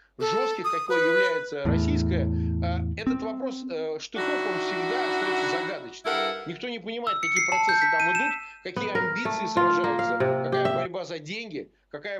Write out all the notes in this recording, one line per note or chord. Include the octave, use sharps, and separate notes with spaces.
A4
D#6
B4
E2 A2
C4
D#3 D4 E4 F#4
G2 E4 A4 A#4 F#5
E6
C#7
C7
A5
G6
B6
D#7
E7
B3
A#4
A3
F4
A#3
F5
C3
G4
E5